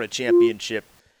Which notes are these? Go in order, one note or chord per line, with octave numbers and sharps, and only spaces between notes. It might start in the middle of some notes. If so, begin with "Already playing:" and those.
F4